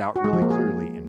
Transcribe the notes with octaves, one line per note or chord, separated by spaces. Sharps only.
F#4
G#3
F3
A#3
G#4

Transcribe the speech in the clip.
out really clearly in